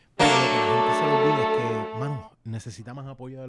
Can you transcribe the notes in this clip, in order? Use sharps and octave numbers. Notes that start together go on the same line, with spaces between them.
F#3 A3 A#3 D4 A4